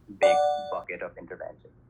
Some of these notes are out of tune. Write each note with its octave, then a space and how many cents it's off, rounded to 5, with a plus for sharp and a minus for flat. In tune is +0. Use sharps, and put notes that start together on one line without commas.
D5 +0 F#5 +0